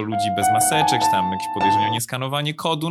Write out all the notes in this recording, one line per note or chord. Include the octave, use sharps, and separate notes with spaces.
F5
F#5
F#5
A5
G#5
A5
A5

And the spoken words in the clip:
ludzi bez maseczek, czy tam jakieś podejrzenie o nieskanowanie kodu.